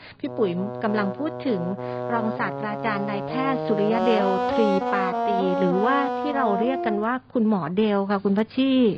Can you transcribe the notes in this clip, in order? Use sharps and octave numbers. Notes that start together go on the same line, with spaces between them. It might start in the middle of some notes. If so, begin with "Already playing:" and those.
B2
B2
B2
B2
B2
B2
C#3
C#3
D#3
F#3
B3
C#4
B3
A#3
C#4
B3
A#3
F4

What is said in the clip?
พี่ปุ๋ยกำลังพูดถึงรองศาสตราจารย์นายแพทย์สุริยเดลทรีปาตี หรือว่าที่เราเรียกกันว่าคุณหมอเดลค่ะ คุณพัชชี